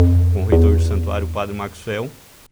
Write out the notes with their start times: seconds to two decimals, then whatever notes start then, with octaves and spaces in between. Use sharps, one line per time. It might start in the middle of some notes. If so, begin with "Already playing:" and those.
Already playing: F2
0.52 E2